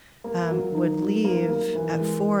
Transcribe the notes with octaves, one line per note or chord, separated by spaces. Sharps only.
A#3
F#3
D#4
F#3
A#3
A#3
E3
G#3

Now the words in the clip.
um, would leave at four